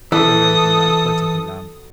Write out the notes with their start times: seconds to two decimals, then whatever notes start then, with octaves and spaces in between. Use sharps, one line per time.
0.12 E3 A4 D#6